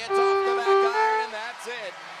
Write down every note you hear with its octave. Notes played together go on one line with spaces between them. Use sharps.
G4
G4
A4